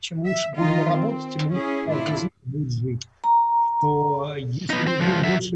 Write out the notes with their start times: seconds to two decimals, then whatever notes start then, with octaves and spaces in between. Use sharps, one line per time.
0.25 E5
0.56 D#3 D#4 F4
0.91 C4
1.51 C#4 E4 G#4
1.89 A2 D4 E4 F4
3.24 A#5
4.70 B3 D#4
4.87 C4 C5
5.00 C#2 F3
5.24 F#3 E5